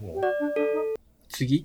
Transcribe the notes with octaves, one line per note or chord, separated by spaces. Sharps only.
G4
F#4 D5
D4
D4 A4
D#4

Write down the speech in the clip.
も次？